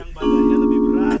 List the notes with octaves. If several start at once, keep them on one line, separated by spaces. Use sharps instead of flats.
A#3 C#4 D4 F4 G#4